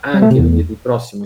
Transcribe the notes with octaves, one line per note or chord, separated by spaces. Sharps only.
G3
A3
C3
E2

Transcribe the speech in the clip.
anche venerdì prossimo